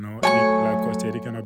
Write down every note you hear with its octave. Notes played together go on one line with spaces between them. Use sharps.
F#3 A3 C#5 G#5 C#6